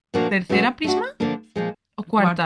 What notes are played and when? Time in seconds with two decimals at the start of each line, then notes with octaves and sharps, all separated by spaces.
0.14 A#2 F3 A#3 D4 F#4
0.49 B2 F#3 A3 C#4 F#4
0.84 A3 D4 F#4
1.20 D3 F3 A#3 D4
1.56 A#2 F3 G#3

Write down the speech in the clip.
tercera prisma o cuarta.